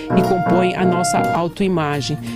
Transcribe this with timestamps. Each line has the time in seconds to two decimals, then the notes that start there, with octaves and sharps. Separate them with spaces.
0.10 B2 F#3 A3 F5
0.46 B2 F#3 A3
0.81 B2 F#3 A3 F5
1.17 B2 G3 A#3 C#4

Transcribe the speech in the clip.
e compõem a nossa autoimagem.